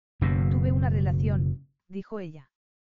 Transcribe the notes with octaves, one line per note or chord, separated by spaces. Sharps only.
F#1 F#2 B2